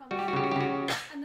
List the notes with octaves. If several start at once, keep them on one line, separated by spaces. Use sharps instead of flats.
G3 F#4
G4
F#4
C#3 G4
F#4
G4
C#3 F#4